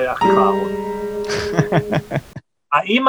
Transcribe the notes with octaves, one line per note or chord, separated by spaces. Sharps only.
G3 G#3 A#5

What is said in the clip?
אחיך אהרון. האם